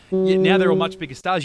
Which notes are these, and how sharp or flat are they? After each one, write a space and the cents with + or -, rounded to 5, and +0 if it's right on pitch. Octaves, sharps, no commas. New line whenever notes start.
F#3 +35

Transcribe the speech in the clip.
yeah, now they're all much bigger stars.